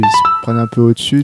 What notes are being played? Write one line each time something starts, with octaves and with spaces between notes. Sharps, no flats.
A5
B5
E6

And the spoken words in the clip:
Ils se prennent un peu au-dessus.